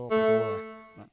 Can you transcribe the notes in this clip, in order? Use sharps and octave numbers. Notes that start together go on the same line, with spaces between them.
A3